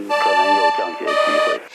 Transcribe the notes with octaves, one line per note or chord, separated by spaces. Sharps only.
D5 A5
D5 D#5